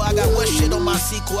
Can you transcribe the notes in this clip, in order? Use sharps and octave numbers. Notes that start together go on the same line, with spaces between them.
G#4
B4
A4
D#4
F#4
F4